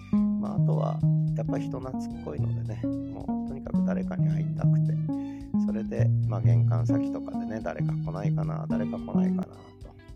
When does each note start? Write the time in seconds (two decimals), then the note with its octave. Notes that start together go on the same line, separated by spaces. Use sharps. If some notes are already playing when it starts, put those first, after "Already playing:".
0.13 G#3
0.58 D#3
1.03 D#3
1.49 C#4
1.94 A#3
2.39 A#2
2.83 C#4
3.28 A#3
3.74 F#3
4.19 D#3
4.64 D#3
5.09 C#4
5.54 G#3
5.99 A#2
6.44 A#2
6.89 C#4
7.34 A#3
7.80 D#3
8.24 D#3
8.70 A#3
9.15 F#3